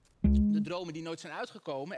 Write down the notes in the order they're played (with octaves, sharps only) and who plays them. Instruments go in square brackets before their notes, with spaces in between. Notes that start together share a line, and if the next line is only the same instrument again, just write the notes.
[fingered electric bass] C#2 G#3